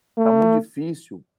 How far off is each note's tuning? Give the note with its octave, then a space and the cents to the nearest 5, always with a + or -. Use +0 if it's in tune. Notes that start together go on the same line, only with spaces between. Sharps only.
A3 +30